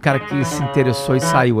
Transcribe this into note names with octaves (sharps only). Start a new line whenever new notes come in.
G#3
G#3
F#3
E3
D3
C#3
E3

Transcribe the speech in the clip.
cara que se interessou e saiu,